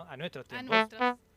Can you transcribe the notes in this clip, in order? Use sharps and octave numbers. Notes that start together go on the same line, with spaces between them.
A3
B3